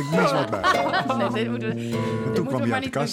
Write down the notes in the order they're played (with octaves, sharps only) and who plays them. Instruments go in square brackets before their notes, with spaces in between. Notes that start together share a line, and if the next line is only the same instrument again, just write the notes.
[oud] D#4 G#4 E5
[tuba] F1 [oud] C#5 D#5 F5
[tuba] A#2
[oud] D2 A2 E3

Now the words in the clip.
Ik mis wat bij nee, dit moeten we, En dit toen moeten kwam we maar de niet kast.